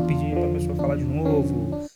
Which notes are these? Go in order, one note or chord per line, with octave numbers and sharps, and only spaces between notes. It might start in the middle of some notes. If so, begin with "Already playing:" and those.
Already playing: E2 D4 F4
D3 F3
E2 D4
D3 F3 C#4
D4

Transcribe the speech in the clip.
pedia pra pessoa falar de novo